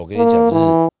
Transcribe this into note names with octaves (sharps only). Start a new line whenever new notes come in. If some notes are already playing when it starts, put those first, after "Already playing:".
A#3
E3